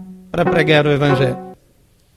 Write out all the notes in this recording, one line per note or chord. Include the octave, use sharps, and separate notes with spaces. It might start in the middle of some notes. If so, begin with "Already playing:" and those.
Already playing: F#3
F#3 C4 F#4
F#3 C4 F#4